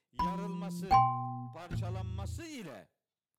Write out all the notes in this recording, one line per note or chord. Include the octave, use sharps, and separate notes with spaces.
F3 B5
B2 B3 G5 G#5 C6
E2 A2